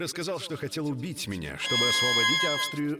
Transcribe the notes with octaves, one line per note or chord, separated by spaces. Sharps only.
C6 G#6